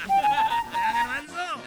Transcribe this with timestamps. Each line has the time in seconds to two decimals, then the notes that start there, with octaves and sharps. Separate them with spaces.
0.09 G5
0.23 G#5
0.36 A5
0.50 A#5
0.74 A#5
0.84 A5
0.93 A#5